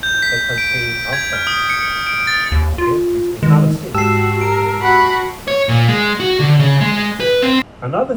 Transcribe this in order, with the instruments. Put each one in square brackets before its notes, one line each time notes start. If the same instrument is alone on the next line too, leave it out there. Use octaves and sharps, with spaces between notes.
[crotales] G6
B6
D7
G#6
F6
D#6
C#7
C#7
D7
A6
[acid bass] D#2
F4
[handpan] D#3 [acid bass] G#3
[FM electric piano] G#2 G4 E6 [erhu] F#4 [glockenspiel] A5 C7
[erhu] A#4 [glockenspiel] D7
[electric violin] F#4 F#5 [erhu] B5
[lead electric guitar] C#5
A#2
G#3
F#4
D3
C#3
G#3
B4
C4